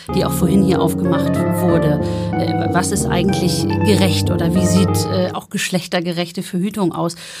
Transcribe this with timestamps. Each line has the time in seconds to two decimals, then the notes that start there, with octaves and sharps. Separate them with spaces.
0.08 D#2 C#3 F3 G#4
0.41 F#2 C#3 E3
0.72 F#2 D#3 A#4
1.05 F#2 C#3 F3 C#5
1.15 D5
1.26 D#5
1.36 G#2 F3 E5
1.47 E5
1.58 D#5
1.68 D#2 D3 F3 D5
2.00 G#2 F3
2.32 G#2 E3 F#5
2.48 F#5
2.64 F#2 D#3
2.96 D2 C3 D#3
3.28 F#2 C#3 E3 G5
3.60 G2 E3
3.70 A5
3.81 A5
3.91 G2 D#3
4.24 D#2 D3 F3
4.55 G2 D3 F3 D#5
4.66 D#5
4.77 A4
4.87 G#2 D#3 G#4